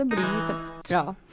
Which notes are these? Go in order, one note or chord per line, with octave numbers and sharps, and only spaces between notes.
D#4
G#3
E3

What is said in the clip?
det bli tøft. Ja.